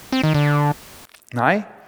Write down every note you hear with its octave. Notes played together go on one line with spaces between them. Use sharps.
C4
D#3
D3